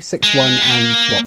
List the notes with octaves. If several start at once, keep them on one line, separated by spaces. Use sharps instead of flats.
G#3
B3
A#3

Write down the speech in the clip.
Six one and what?